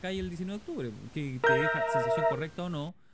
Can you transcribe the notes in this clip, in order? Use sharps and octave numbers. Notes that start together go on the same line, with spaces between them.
A#4 E5 A#5 G6